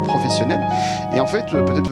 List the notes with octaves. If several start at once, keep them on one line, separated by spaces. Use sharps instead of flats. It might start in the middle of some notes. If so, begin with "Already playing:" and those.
Already playing: G#2 D#3 F#3 A#5
G#5
D#5
G#5
G#5
F#5
D#5
F#2 F#3 C#5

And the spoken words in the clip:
professionnel et en fait, euh, peut-être